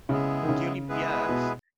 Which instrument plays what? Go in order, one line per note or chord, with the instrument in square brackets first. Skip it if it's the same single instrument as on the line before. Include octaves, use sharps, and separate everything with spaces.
[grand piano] C#3 [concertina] G#3 B3 E4 G#4
[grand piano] D#3
C#3
[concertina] G#3 B3 E4 G#4 B4
[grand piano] B2